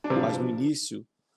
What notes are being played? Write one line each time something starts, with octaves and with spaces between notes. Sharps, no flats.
D4
C3
F3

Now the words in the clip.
mas no início